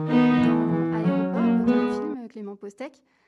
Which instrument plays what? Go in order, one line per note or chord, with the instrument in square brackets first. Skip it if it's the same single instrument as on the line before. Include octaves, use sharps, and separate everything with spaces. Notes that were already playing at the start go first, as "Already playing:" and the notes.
Already playing: [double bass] D#3
[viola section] B3 D#4
[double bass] E3
E3
[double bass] F#3 [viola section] C#4
[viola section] A#3
[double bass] G#3 [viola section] B3